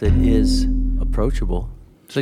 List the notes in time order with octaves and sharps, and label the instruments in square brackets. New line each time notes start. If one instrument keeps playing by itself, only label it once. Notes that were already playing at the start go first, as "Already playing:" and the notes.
[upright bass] E1 C4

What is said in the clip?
that is approachable. So